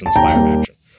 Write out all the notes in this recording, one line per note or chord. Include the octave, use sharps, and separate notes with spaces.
A5
D#2 G5 A#5
D#3 G3 A#3